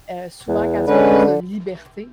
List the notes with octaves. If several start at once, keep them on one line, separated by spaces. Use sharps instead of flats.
E2
D3 G#3 C#4 B4